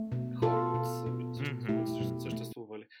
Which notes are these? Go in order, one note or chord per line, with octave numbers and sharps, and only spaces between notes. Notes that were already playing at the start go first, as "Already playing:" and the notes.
Already playing: A3
B2
B2 F4 A4
B2
B2
B2
A3 E4 G4
B2
A3